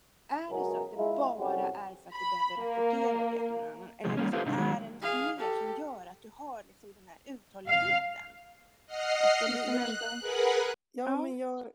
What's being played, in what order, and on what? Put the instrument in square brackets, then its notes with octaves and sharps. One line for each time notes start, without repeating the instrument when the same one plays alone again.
[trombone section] C#2 F#2 B2 F#3 G#4 A#4
G#3 E4 F4
C2 F2 F#3 G3 C#4 F#4
[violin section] B5
A#3
[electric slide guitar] A2 C3 F3 F#3 G#3
G3 A#3 C#4
F4 G4 A4 B4 C5 F5
G#2 C3 D4 D#4
D#3 F#3 G#3
[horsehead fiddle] G#4 F5
G4 A4
[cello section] F5
[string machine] D#5 F#5 F6 C7
F#6
G#4 A#4 B4 F#5 F#6